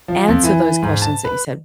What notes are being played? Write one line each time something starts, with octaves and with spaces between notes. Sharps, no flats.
F3
F2
E3
G#2
A5
B4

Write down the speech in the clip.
answer those questions that you said.